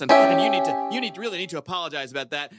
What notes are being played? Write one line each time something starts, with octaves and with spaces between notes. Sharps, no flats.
C#4 G4 E5